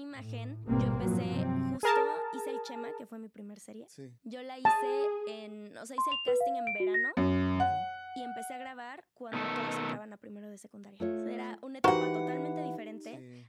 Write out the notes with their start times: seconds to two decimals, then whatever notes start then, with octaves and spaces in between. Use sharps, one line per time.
0.15 A2
0.67 G#1 B2 D#3 G3 A#3 C4
0.98 G2 A#2 F3 F#3
1.34 C3 C4
1.83 G#4 A#4 A5
4.65 G#4 A5
5.98 C6
6.12 F7
6.28 B4
6.40 F5
6.67 D7
6.80 F#4
6.94 A#6
7.17 F#2
7.60 F#5
9.33 B2 D#3 A3 A4
11.00 A3 F4 C#5
11.84 E3 D#4 F#4 G4 A#4 C5 F#5